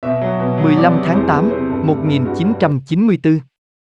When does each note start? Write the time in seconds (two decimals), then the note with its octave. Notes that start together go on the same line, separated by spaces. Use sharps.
0.03 B2 E5
0.21 F#3
0.39 B2
0.58 F#3
0.76 C3 D5
0.95 C3
1.14 E2 C5
1.27 A4
1.33 E2 B4
1.50 C3 C5
1.69 G2 A4
1.88 A3
2.06 G2
2.25 G2 F#4
2.44 G3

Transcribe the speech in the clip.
15 tháng 8, 1994